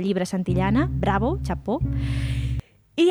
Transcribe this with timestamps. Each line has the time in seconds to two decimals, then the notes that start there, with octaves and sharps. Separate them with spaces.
0.49 C#2 C3 F#3 C#4
1.81 C2 A#2 F#3 C#4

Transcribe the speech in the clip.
Llibre Santillana, bravo, xapó. I